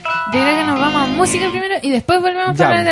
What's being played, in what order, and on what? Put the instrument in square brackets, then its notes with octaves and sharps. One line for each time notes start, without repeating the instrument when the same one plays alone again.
[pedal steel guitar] E5 [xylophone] B5 F#6
[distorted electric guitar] G2 [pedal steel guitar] F#4 G#4 [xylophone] A5 A#5 D#6
[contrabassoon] G#1 [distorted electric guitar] F4
[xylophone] E5
[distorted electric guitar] A#2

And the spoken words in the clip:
yo creo que nos vamos a música primero y después volvemos Ya, a hablar de